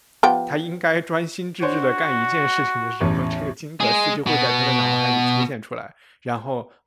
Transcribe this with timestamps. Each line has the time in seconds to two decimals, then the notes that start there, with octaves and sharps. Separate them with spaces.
0.23 F3 B3 G4
1.62 D4 F#4 C5 C#5
3.00 A1 E2 C#4
3.80 G#3 G#4
4.26 B2 B3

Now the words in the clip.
他应该专心致志的干一件事情的时候，这个金格斯就会在他的脑海里出现出来，然后